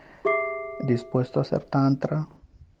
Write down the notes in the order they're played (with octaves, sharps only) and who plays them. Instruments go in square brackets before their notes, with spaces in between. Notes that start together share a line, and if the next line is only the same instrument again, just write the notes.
[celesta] G4 G#4 E5 D6 C7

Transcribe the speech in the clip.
dispuesto a hacer tantra